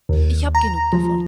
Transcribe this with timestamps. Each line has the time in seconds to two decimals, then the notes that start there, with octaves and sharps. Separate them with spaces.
0.09 D#2
0.55 A#5
0.93 F3